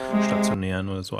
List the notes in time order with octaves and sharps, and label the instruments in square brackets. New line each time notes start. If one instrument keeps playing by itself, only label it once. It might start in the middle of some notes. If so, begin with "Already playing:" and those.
Already playing: [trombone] C3
[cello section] G#3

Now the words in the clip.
stationären oder so.